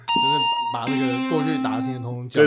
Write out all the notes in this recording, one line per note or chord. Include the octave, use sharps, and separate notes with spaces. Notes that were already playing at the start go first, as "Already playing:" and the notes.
A#5
C4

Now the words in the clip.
就是把这个过去打新的通通叫。